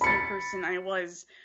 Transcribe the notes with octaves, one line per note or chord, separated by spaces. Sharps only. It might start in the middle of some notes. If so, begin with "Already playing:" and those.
B5 A6 C#7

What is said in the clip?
same person I was